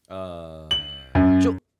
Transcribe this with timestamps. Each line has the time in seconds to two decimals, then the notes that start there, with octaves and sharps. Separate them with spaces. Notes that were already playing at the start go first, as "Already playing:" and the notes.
0.71 F#7
1.15 F#2